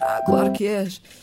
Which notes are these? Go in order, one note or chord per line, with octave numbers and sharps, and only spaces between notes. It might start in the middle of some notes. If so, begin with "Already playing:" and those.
Already playing: E5 G5
G3 C4